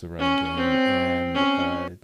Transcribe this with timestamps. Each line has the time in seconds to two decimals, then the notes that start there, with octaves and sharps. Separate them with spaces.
0.19 C#4
0.57 C4
1.35 C#4